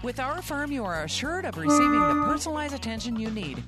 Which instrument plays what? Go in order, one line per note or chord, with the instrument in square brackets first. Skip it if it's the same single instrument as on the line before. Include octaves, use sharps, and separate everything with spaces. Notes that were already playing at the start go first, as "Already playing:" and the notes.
[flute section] D4 D#6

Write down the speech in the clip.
With our firm, you are assured of receiving the personalized attention you need.